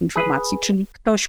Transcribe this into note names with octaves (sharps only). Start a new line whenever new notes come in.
G#4 B4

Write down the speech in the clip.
informacji, czyli ktoś,